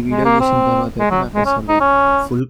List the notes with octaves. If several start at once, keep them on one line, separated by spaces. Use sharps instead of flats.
G#3
A#3
C4
G#3
F#3
G#3
C#4
D#4
C#4